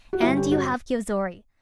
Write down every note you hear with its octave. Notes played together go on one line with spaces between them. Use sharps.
F#4
G2 D3 G3 C#4 E4
G4
F#4